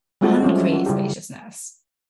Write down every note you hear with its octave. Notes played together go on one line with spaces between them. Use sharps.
G3 G#3 C4 F4 F#4 A4
F3 F#3 A3 C#4
F4 F#4
C#3 G3 E4 G4